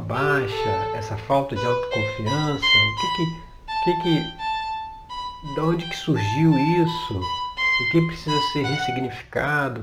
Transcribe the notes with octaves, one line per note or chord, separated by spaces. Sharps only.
G4
A4
B4
C5
B5
C6
B5
A5
G5
A5
B5
B5
G5
A5
A5
B5
B5
C6
B5
F#5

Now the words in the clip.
baixa, essa falta de autoconfiança, o que que, que, que da onde que surgiu isso, o que precisa ser ressignificado,